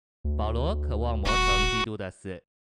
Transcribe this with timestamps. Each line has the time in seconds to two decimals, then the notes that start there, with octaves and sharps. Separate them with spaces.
0.24 D2
1.25 D#1 F#4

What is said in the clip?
保罗渴望磨成基督的死，